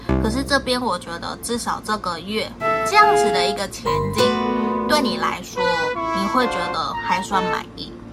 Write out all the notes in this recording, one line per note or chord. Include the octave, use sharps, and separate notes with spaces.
C2
A4 E5
G#4 F5
G1 A#4 B5 C6
A3 B3 F#4 B4 D5
B4
E4 C#6
D4 F4 F#4 C5
A#5
D#4 A4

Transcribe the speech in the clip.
可是这边我觉得，至少这个月这样子的一个前进，对你来说，你会觉得还算满意，